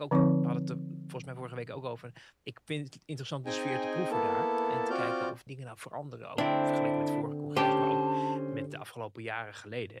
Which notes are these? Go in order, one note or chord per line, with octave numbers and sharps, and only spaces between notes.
D3 F3 C4 D#4 C#5 C#6
C4 D#4 G#4 D#5 G5 G#5
A#3 B3 E4 A4 A5
C4 F4 F#4 D5 F6 G6
D3 C4 D4 E4
C#4 G4 C5 A5